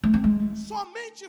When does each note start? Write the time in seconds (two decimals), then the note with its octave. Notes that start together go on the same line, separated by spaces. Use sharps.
0.04 A3
0.14 C4
0.24 G#3